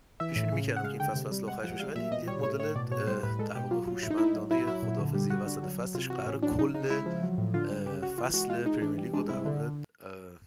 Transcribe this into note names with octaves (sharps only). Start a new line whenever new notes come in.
E3 E5
A2
C#3
C#3
F#5
G#3 F5
D3 G5
C3
G3
G#3 F#5
F3 F#5
G3 F5
A#2 E5
B2 D#5
G3 C#5
A2 C#5
A2 C#5
B2 D5
B2 C#5
G3 C5
A2 B4
G#3 A4
B2 G4
F#3 F4
F#3 F4
A2 E4
D#4
A2 E4
F#3
F#3 E4
F#3 E4
A#2
D3
G3
G3 F#4
D3
F#3
F#3
C3 F4
E3 F#4
A2 C#4
F#3 D4
C#3 D#4
C#3 D#4
G#3 E4
F3
F#3
A2
D3 F4
G3
C#3 G4
C#3 F#4
E3 F4
G#3 F#4
G#3 F4
G#3 D#4
E3 D4
G3
G#3 D4
C3 E4
D3
D3